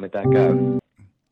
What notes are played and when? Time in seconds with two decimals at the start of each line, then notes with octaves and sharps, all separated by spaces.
0.24 C3 G4
0.47 G3 B3